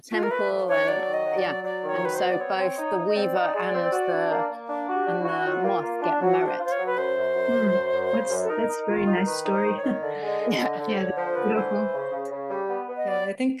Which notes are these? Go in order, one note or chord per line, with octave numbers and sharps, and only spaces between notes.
A3 F4
A#4
A3 B4
F3
D4 C#5
F#3 D5
D#3
D#5
F#3
D5
F#3
F#3 D5
D#3
C#5
F#3 B4
C5
B3
D5
C4 C#5
C4
D#4
D#4
D#5
C4 D5
D#4
G#3
C4
F#4
D4
A#3
A#3
D4
F#4
G4
D4
E4
F#4
F#3 F4
A#3
A#3
D4
F#3 F#4
D4
C5
F4
C5
C#5
F#3
B4
F#2 C5
F#2
F#2
F#2
F#2
F#2
C#3
F#2
A4
D#4 A#4
D#4
D#3 F4
D#4
A#4
D#3 B4
D#4
C5
D#3
C#5
D#3
D3 D5
G#3
D#5
D3
D#5
D3
D3
C5
D3 C#5
F3 C5
D3 B4
E3 C5
E3
C#3
C#3
C#3
G3
B3
B3
D#5
G3 D5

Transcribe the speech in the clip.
temple. And yeah, and so both the weaver and the and the moth get merit. Hmm. That's that's a very nice story. yeah, yeah, beautiful. Yeah, I think